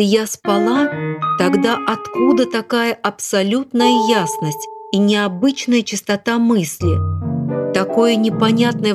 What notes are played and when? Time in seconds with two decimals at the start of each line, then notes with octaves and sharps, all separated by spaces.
0.45 F4
0.76 D4
0.92 D#3
1.22 D#6
1.40 C#4
1.67 G#4
2.15 F4
3.80 G#4 A4 A5
6.80 F#2 D#3 D#6
7.21 C#3 E3 A#3
7.48 F#3 D4 G4 B4 D5 D#5
7.89 D4 E4 F#4 G#4 E5 G5
8.31 B2 D#3 F3 G3 A3 G#4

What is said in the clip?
я спала, тогда откуда такая абсолютная ясность и необычная чистота мысли? Такое непонятное